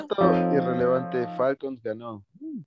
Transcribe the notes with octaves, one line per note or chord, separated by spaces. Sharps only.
F3 C4 D#4 A4 C#5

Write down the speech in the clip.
dato irrelevante, Falcons ganó